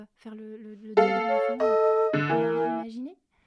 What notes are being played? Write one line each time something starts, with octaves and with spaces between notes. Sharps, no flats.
G3 A4 F5
C#5
A4 D#5
D3
E3 A#4